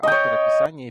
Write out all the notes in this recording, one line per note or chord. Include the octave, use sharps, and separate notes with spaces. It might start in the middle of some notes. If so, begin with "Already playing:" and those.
C#5 D#5 G5